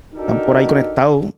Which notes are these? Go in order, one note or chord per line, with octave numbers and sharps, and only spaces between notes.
D4 D#4 F#4 G4 A4 A#4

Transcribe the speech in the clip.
Están por ahí conectados.